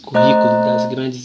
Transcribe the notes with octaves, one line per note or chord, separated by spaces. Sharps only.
A3 C5 D#5 A#5 F#6